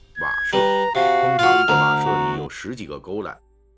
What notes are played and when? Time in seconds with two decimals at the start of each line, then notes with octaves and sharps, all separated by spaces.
0.17 G#6
0.53 G3 B4 A#5
0.95 C3 F#4 F5
1.39 F4 F#4 F6
1.68 D2 A#5
2.06 F#4